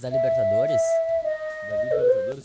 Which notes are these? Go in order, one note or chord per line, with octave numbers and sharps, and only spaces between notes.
E5
D#5
A4
B4
C5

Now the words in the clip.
da Libertadores? Da Libertadores